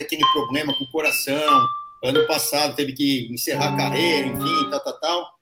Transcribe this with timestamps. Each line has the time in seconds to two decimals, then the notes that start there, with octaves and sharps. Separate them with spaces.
0.23 C6
0.70 G7
1.06 E7
1.48 D6
2.15 A#4
3.54 C#3 G3 C#4 A5
4.40 D#6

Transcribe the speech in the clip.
aquele problema com o coração. Ano passado teve que encerrar a carreira, enfim, tal, tal, tal.